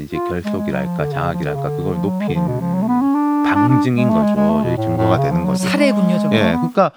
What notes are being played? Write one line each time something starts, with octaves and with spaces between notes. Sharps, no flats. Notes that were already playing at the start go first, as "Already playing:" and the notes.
F4
G#3
G#3
F#3
F3
D3
C#3
F3
D3
C#3
D3
F3
F#3
G#3
D3
F3
B2
F3
F#3
A3
B3
C#4
D4
D4
D4
G#3
A3
G#3
G#3
A3
B2
A2
A2
C#3
F3
F#3
F#3
G#3
A3
B3